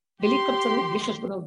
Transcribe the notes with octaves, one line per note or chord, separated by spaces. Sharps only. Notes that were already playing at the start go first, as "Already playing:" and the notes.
G4 C6